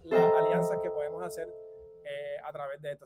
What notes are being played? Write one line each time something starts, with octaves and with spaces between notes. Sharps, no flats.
A4 C5 D#5 E5 G5 A#5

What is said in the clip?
las alianzas que podemos hacer a través de esto.